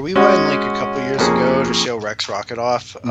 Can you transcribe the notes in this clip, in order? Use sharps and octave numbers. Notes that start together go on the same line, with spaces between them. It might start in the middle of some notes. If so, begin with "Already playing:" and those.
G#3 C#4 F#4
F2 F3 A#3 C#4 G#4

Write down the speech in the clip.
We went like a couple years ago to show Rex Rocket off Mhm.